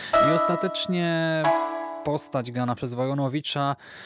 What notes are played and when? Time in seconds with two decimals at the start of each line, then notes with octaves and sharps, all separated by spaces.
0.13 D4 E4 D#5 E5
1.44 D3 E4 G#5 B5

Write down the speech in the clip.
i ostatecznie postać grana przez Waronowicza